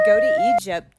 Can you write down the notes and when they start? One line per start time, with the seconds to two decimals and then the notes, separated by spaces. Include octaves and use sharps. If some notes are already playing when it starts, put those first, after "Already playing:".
Already playing: D#5
0.38 F5